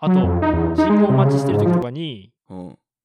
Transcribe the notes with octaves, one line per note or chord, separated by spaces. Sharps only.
F#3
F2
D#4
E2
D#4
G#3
C3
C#3
G#2
F3